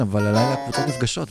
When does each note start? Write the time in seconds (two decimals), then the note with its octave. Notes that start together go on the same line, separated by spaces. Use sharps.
0.20 A#4
0.34 D3 A3 B3 A4 B4 C5
0.53 C#3
0.72 A#2 D3 B4 C#5 D5
0.88 C5 E5